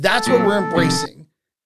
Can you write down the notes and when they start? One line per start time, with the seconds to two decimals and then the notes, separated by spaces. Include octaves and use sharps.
0.10 A4
0.26 A#2 F#3 C4
0.77 F2 C3 D#3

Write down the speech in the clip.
that's what we're embracing.